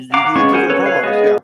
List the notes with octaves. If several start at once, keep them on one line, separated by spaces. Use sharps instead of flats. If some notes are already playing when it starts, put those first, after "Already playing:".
F5 F#5 A#5 D6
G#3 B3 C#4 C#6
G#4 A#4 C5 F#5 G#5
C#4 A4 B4 C#5
B4 C#5 F5
G#3 B3 G#4 D#5